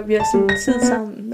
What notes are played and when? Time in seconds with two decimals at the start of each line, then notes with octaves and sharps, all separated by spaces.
0.20 A5
0.34 G3
0.49 A#6
0.68 B3
0.82 B3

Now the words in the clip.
vi har sådan tid sammen,